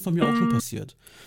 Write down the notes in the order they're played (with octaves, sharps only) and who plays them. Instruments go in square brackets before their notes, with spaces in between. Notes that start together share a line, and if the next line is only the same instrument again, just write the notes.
[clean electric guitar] A#3